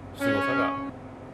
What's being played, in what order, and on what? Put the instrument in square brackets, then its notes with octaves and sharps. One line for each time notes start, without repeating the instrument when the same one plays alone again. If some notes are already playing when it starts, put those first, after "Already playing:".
[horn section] C#4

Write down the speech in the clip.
凄さが